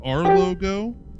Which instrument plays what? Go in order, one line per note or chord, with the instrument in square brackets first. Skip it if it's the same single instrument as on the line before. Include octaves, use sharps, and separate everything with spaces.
[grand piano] G4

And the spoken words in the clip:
our logo